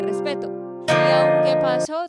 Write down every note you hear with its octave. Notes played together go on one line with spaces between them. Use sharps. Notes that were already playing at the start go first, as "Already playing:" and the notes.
Already playing: C3 G3 F4
D3 F3 A#3 D#4